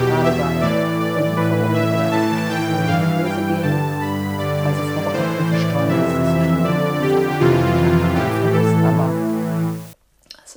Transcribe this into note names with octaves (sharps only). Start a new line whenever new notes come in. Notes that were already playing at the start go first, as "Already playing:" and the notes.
Already playing: E2 B2 G4
E5
A2 E3 D5
D5
A2 E3 B4
E5
A2 E3 A5
G5
G2 E3 F5
G5
G2 D3 A5
B5
G2 D3 D5
D5
A2 E3 C5
D5
F2 C3 E3 E5
E5
F2 D3 D5
G4
F2 C3 E3 F4
A2 E3 G4
A4
A2 E3